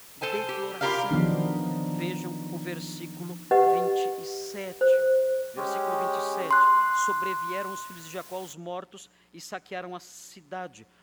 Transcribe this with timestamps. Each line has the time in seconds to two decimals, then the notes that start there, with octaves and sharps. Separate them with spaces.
0.21 A4 C5 G#5 A5
0.49 G4
0.81 E4 F4 G4 A#4 D5 F5
1.11 D#3 F3 F#3 B3 D4 D#4
3.51 G4 B4 D#5 F#5
4.81 C5
5.57 G#3 C#4 G4
6.51 C6 F#6